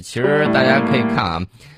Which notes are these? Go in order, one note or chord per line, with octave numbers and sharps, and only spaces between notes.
G3
A2
A#3
A#3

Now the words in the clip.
其实大家可以看啊，